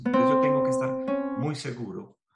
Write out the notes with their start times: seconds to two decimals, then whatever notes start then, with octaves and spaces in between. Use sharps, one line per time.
0.05 B3
0.13 C4
1.08 C#4